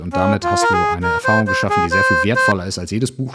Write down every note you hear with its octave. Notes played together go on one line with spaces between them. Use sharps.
C#4
F4
A#4
G#4
A#4
C5
C5
G#4
C5
C5